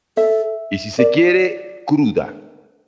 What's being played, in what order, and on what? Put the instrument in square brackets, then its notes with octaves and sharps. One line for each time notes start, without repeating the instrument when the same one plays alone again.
[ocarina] A4 [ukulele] E5
[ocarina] A#4 [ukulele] D5